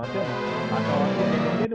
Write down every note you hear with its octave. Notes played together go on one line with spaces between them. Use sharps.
B2 G#3 C5
B4
A2 E3 A3 C5
C5
B4
C#5
C3 E3 G3 A#3 C5
D5
D#5
C#3 F#3 A#3 E5